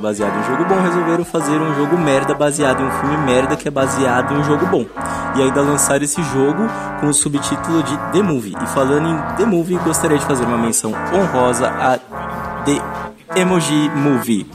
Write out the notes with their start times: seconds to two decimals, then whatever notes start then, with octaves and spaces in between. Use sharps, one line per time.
0.19 E3 A#3 C#4 F4 A4
1.39 C#3 G3 C#4 E4 G4
2.58 E2 E3 A3 C#4 G4
3.76 G2 E3 A#3 C#4
4.96 F2 E3 A#3 C#4
6.15 C#3 G3 D4
7.34 A2 F3 C#4
8.53 F2 E3 A#3
9.72 F2 C#3 E3
10.91 F2 E3 A#3 D4 A4
12.10 D2 C#3 F3 A3
13.29 E3 A3 E4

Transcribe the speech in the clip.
baseado em um jogo bom, resolveram fazer um jogo merda baseado em um filme merda que é baseado em um jogo bom. E ainda lançar esse jogo com o subtítulo de The Movie. E falando em The Movie, gostaria de fazer uma menção honrosa a The Emoji Movie.